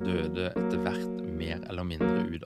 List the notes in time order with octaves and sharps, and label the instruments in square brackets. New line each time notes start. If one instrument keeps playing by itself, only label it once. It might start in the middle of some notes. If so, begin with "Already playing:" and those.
Already playing: [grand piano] F#3 A#3
F#3 A#3
F#3 A#3